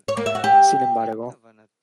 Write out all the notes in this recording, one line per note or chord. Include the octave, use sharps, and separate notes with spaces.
C#5
A#3
E5
F#4
G4